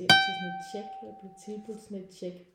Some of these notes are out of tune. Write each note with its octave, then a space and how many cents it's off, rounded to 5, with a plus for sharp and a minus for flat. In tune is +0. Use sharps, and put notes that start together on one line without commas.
G5 -20